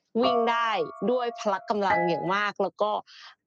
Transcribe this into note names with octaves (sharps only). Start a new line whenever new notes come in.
E5 F5 C#6 D6
D#5 G#5 B6